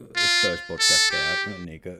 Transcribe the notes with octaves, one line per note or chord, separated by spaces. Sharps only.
F4
A4
G4